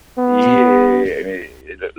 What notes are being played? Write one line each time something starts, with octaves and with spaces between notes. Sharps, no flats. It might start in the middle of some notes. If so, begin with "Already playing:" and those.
B3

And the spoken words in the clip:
y eh,